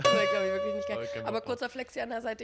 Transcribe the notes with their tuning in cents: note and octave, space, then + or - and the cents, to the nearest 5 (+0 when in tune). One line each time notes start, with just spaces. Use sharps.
C#5 +45